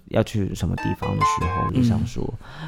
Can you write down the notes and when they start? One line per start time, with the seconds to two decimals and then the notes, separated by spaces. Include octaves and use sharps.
0.78 D#4 A5
1.02 B4 B5
1.21 A4 F#5 C6
1.41 A#3 F#4 C5 G#5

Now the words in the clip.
要去什么地方的时候，就想说：